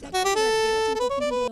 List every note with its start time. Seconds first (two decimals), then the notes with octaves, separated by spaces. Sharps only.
0.14 F#4
0.25 G4
0.35 A4
0.95 A4
1.00 B4
1.10 C#5
1.21 D5
1.31 B4